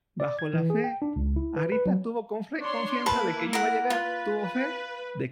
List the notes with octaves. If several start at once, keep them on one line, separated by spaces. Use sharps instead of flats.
D5
G#6
E3
G#4
G5
D4
C#2
E4
B4
B4
F#3
D4 C#5 C6
A#3 E4 B4 A5
A#4 F#5
F4 B4
B4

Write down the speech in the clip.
bajo la fe. Ahorita tuvo confianza de que yo iba a llegar, tuvo fe de